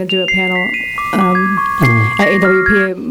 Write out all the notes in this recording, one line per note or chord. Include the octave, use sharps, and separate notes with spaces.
F7
C7
B6
D#7
D6
D6
G#6
C#6
C7
A#6
F6
G#6